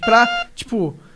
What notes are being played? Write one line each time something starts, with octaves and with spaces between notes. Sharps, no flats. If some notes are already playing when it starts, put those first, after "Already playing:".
F5